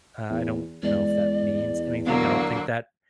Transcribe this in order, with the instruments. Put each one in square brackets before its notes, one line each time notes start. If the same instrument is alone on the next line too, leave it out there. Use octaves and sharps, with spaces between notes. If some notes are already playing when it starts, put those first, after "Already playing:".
[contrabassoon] E2
[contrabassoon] E2 [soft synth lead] G#3 [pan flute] D5
[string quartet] D3 F#3 A#3 [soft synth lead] B3 [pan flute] F5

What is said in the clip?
Uh, I don't know if that means anything. I don't think that